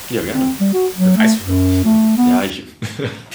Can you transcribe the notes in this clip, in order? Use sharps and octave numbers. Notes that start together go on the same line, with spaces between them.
C4
G3
F#4
F#3
A3
F#2
A3
B3